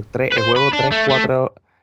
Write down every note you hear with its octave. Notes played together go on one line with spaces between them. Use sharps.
B4
C5
B4
D4
A3
A3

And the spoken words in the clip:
Tres, el juego 3-4.